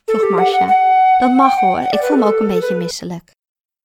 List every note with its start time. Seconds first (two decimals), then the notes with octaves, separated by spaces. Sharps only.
0.08 A4
0.23 G4
0.38 F#5
0.52 F#5
0.68 F#5
1.43 G5
1.57 F#5
1.82 F#5
1.92 D5
2.02 B4
2.12 G4
2.17 A4
2.54 A4
2.62 B4